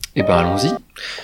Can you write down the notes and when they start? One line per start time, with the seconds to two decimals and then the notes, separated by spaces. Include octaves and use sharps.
0.19 D#5
0.32 G4 F5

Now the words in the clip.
Et ben allons-y.